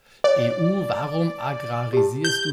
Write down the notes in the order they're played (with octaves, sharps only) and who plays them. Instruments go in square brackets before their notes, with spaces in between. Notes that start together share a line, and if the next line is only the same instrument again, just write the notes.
[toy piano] C#5 [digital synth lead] D5
[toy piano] G4 A5
[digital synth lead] G6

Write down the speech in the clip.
EU, warum agrarisierst du